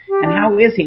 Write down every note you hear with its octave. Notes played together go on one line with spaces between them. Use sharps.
G4
D4